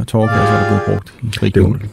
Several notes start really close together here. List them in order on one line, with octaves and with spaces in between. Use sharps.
D5 F5 G#4 G4 F4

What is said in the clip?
og tårgas er der blevet brugt i regionen.